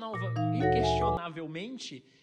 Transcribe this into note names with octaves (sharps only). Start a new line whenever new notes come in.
A#2 A#6
E3 D#4 F5
D2 F#4 A4 C#5 F#5 A#6
E5 G#5
B4 G#5 D6